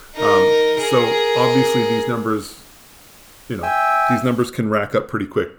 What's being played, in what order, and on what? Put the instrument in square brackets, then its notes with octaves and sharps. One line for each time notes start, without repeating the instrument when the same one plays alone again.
[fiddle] D#4 A#4
G#4 A#4
[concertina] E5 G5 G#5 E6